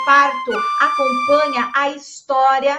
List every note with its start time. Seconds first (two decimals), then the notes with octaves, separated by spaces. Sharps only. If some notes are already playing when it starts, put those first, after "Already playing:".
Already playing: C6
0.50 F#6
0.55 D6